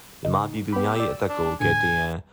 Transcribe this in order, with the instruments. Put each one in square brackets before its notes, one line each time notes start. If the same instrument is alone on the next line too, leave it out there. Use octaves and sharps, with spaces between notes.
[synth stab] C#3 D#4
[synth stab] B3 B5 [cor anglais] G4
[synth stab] D5 E6
[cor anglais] D4
[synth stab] D2 A2 D3 [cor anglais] G#5